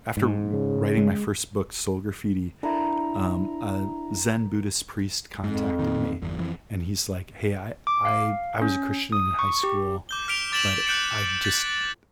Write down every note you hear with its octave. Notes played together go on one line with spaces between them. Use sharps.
G#2
C#3
G#3
D4 E4 A#4
F2 G#2
A#2 D#3
G1 E2
F2 E3
D6
F5
C#4
D#6
C#6
G4
D6 G6 G7
F6 B6 D7 F7
D6 A6 B6 E7 F#7
F#6 G6 C#7 D7
G6 A6 B6 F#7